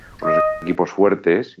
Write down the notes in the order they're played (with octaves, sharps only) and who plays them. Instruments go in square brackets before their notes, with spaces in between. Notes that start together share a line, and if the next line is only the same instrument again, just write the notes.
[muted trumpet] D#5